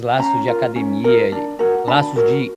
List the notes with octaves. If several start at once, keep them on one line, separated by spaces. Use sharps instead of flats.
C#4 A#5
F4 A#4
C#4
F4 A#4
D4
F#4 A#4
D4 B5
F#4 A#4